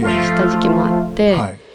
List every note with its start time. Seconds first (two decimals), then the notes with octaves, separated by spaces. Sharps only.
0.02 F3 A3 F4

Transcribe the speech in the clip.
した時期もあって、はい。